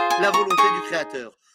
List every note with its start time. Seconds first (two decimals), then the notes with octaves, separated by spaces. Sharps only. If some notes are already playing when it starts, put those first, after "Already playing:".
Already playing: F4 G#4 C5
0.10 G#5 C6
0.34 A#5 C#6
0.50 D#6
0.57 D#4 G#4 C#6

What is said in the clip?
la volonté du Créateur.